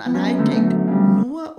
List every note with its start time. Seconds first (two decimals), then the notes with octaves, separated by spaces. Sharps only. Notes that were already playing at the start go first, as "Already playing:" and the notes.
0.06 B3
0.14 F#2 C#4
0.26 B3
0.38 D3 F#3 A3
0.51 A3
0.63 F#2
0.87 C#3 G3